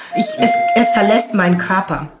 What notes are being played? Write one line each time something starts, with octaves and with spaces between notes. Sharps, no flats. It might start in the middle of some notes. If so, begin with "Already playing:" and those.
F5
D#5
F5